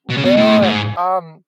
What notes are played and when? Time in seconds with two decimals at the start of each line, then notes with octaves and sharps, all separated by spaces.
0.10 B2
0.18 C#3
0.25 B2
0.37 A2
0.62 G#2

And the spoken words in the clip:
Bear, um,